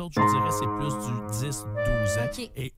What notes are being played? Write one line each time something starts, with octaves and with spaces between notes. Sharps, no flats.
G#2 A#5 C6 A6
D5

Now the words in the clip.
autres, je vous dirais, c'est plus du 10-12 ans. Et,